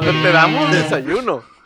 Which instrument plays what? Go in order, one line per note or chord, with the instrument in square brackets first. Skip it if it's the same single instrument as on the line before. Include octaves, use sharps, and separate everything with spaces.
[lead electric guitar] D#3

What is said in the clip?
Donde te damos desayuno.